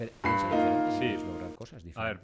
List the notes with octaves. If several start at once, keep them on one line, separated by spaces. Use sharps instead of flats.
G2 B5 C7
A#3 D#4 F4 A#4